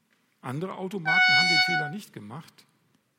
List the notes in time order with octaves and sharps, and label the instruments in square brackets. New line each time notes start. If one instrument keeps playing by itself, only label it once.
[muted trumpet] F#5